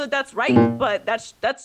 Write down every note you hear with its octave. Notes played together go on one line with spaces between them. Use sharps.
B2
A#2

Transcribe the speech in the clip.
that that's right but that's that's